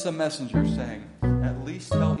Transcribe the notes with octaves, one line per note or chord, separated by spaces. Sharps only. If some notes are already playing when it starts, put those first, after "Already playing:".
Already playing: D5
C#2 C3 E3 A3 D4
B1 B2 F#3 B3
F#2 D#3 G#3 C#5 D#5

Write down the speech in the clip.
some messenger saying, At least tell